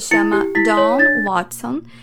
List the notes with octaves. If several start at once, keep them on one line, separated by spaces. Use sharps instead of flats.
E4 C#7
G4
E4 B6
C#5
D4 A6